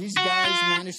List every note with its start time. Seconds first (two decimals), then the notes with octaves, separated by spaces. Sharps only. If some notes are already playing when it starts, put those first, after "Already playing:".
0.17 F#4
0.45 F4